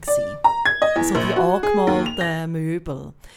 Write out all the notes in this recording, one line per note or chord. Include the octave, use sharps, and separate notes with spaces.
D5
A#5
G#6
D#5
E2
A#1
F#4
G#4
D#2
F7
A#6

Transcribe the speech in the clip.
Gewesen. So die angemalten Möbel.